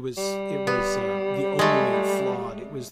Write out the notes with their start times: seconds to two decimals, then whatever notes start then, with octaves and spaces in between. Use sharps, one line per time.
0.18 G3
0.67 B3
1.59 G#3 A3